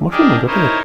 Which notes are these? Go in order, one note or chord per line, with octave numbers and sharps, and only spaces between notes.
D4 G4 G#4 A#4 D5 D#5
D#4 E4 A#4 C5 C#5 D#5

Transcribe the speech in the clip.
машину готовят к